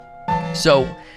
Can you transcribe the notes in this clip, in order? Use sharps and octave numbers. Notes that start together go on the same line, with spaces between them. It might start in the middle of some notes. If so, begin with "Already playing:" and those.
Already playing: F5
E3 F#3 A5
E3 F#3
D#3 F3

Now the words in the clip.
so